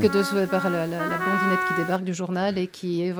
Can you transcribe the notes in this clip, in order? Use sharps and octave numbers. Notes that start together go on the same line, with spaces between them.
C#4
C#4
D#4
E4
F#4